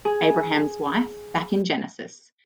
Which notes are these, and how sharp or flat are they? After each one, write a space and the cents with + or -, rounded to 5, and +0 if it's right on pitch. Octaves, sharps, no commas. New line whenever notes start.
G#4 +5